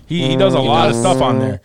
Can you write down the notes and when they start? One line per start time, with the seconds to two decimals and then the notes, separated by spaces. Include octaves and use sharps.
0.19 C3
0.62 A#2
1.04 C3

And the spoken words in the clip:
he he does a lot of stuff on there.